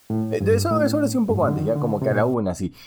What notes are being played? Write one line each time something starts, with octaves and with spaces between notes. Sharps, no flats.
A2
G2
A2
G2
A2
D3
D#3
D3
C3
A#2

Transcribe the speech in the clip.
Eh, eso, eso lo hacía un poco antes, ya como que a la una, así.